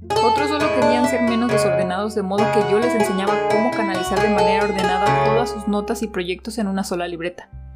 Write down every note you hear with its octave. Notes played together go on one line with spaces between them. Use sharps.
G#4
A4
G#4
A2 G#3 E4
D4
E4
F#4
C#3 G#3
C#3 G#3 G#4
F#4
E4
G#4
F#4
D3 G#3 G#4
E4
E4
F#4
D3 G#3 G#4
A4
G#4
A4
G#4
C#3 F#3 A3